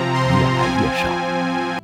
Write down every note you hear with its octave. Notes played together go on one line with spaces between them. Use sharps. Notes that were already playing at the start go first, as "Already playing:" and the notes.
Already playing: C3 F3 C4 A#5
C6
F3 C4 G#5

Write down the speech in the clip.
越来越少。